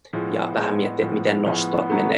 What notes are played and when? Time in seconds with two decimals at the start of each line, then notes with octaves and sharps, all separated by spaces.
0.13 A2 F3 G#3 B3
0.57 A2 F3 G#3
1.01 A2 F3 G#3
1.46 A2 F3 G#3 B3
1.90 D#3 F#3 A3